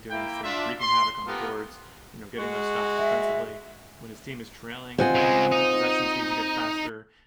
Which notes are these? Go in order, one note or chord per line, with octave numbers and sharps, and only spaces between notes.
A#3 E4 G5
D4 F4 E5
C6
A#3 B3 F4 G4 A4 A#4
G#3 F#4
E5
C4 F4 C5 D#5 F#5 G#5
C#3 G#3
D#4